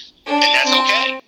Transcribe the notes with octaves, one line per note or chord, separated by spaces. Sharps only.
D4
C4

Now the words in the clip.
and that's okay.